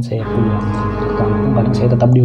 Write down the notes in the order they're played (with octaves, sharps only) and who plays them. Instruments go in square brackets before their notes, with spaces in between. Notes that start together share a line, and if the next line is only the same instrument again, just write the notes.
[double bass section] G#1 G2 B2 G#3 A3